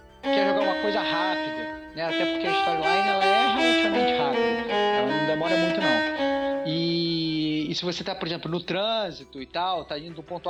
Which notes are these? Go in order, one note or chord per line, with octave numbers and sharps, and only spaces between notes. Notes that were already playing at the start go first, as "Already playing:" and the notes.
C#4
D#4
E4
G4
G4
G4
E4
B3
A#3
G#3
D#4
E4
D#4
C#4